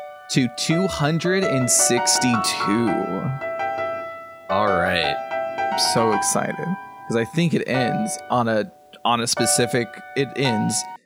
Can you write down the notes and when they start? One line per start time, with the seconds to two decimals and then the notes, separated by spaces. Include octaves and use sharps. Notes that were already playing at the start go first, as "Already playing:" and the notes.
Already playing: D5 F#5
0.70 E5
1.25 D5
1.42 E5
1.61 E5
1.79 D5 F#5
1.97 F#5 A#5
2.15 F#5 A#5
2.33 C#6 E6
2.60 C#6 E6
2.87 E5 G5
3.41 E5
3.59 E5 G5
3.78 E5
4.50 D5 F#5
4.67 D5 F#5
4.86 D5 F#5
5.04 E5 G5
5.31 E5 G5
5.58 E5 G5
5.72 F#5 A#5
5.85 F#5 A#5
5.98 A#5 C#6
6.12 G5 B5
7.74 D5 F#5
9.37 D5 F#5
10.44 F#5 A#5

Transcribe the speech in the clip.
to 262. All right. I'm so excited because I think it ends on a on a specific it ends